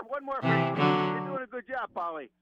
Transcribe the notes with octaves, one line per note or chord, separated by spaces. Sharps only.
C3 E3
D3 F#3